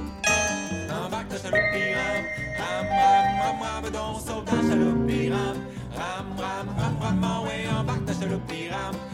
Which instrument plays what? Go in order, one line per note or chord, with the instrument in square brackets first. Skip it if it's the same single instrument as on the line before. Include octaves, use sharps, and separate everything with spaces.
[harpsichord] D#5 G#5
[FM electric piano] D#5 A#6 C7
[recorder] G5
[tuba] D#2 [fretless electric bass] A#3
[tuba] C3
[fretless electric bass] A1 A2 D3 A3
F#3
D#2 C3 D#3 A3
F3 C#4